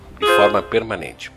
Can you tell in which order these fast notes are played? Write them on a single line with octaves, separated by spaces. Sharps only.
G#4 F4 C5